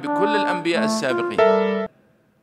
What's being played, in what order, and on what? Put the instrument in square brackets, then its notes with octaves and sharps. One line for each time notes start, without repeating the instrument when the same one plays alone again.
[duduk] D4
A3
F4
[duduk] G3 [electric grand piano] A4 A#4 E5